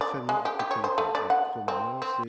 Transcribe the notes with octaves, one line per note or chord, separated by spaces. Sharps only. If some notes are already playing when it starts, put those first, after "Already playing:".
D5
G#3
G4
G4
C#5
C5
A3
D5
F#5
C4
C4